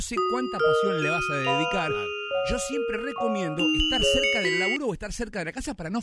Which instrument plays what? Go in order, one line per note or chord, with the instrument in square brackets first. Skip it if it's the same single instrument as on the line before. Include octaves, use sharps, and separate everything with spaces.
[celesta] F#4 [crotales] D#6
[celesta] A#4 D#5 [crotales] F6
[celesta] F#4 [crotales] D#7
[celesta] B4 F5 B5 [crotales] F7
[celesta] G#4
C#5 F#5
A#4
C#5 F#5 C#6
[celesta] D#4 [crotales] F7
[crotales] F#7
F#7
[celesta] G#4 C#5 [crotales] F7
[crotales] C#7
[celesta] F#4 [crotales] B6